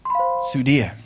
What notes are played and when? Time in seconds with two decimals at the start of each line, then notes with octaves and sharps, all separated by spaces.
0.05 C6
0.10 B5
0.15 F5
0.19 C5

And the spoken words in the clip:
zu dir.